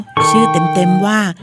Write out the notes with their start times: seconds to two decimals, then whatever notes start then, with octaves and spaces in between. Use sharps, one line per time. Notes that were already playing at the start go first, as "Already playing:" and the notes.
0.17 D#3 A4 G5 C#6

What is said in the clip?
ชื่อเต็มๆว่า